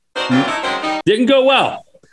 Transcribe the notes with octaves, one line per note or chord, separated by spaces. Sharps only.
D4 D#4 F#4 A#4 C5
A#2 E3 F#3 C4 D4 F4
A3 D#4 E4
D#3 F#3 G#3 C4 C#4 C5
G3 D#4